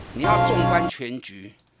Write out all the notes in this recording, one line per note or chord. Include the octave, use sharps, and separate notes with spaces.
B1 B2 F3 C#4 F4 F5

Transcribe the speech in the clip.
你要纵观全局，